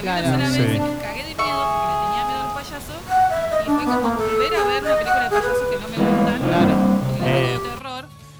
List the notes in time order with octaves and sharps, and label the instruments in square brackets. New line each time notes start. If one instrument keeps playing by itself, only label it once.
[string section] C3
D4
[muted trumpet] G#4 [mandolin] E5 C#6
[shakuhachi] F#5
E5
D#5
D4
B3
A#3
A4
G#4
D#5
F#5
G#4
B4
[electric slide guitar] E3 G3 G#3 A#3 B3
C3 D4 D#4 F4
G3 A#3 C4 D4
C3
A#2 F3 E5
G4